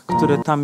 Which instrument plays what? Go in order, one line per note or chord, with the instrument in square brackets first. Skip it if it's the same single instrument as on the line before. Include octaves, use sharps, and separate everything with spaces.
[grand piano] A#2 F3 A#5